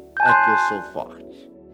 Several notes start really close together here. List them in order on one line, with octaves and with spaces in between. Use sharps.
G6 G#5 A5 F#6 C6